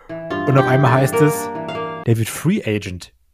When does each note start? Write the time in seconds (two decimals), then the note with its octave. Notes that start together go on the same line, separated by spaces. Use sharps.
0.09 E3
0.30 G2 F4
0.52 G2
0.58 G4
0.72 E3
0.86 A4
0.92 D4
1.12 A#3 A#4
1.33 D4
1.55 E3
1.68 F5
1.75 A#3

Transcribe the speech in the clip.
Und auf einmal heißt es, der wird Free Agent.